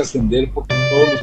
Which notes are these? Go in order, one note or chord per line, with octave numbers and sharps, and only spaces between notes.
G1
C3 D5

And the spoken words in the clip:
ascender porque todos los